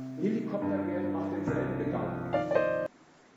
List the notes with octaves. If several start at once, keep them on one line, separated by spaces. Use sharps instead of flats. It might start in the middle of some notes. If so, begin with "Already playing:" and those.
Already playing: C3
D#3
G2
G2
C2
F3
D#3 D5 F5
D5
C5 D#5